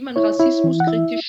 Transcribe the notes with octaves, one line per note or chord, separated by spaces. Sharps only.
E4 C#5
E4
E3
F#5
E4 E5